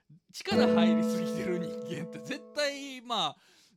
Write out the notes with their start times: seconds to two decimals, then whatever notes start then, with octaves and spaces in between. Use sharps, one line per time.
0.51 A3 B4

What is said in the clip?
力入りすぎてる人間って絶対まあ